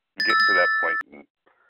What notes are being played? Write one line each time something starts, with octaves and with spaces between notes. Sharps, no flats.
A6
E6
A6